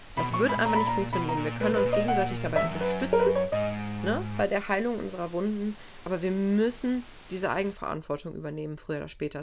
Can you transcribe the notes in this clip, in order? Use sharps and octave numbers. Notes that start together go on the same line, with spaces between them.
B2 B5
A#2 C#6
G#2
B5
A#2
A#5
B5
A#5
B2 B5
A#5
A#2
A#2 B4
G#2 B4
A#2
D#5
F#5
F#2 E5
E2
F#2
B4
A#4
B4
C#5
G#2 D#5